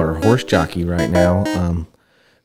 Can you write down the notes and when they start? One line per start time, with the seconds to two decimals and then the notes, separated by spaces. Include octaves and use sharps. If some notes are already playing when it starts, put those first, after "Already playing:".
Already playing: D#4 G4 B4 D5
0.22 C#4
0.53 C#4
0.99 E4
1.15 E4 C5 D#5 G5 B5
1.45 D#4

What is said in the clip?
her a horse jockey right now um,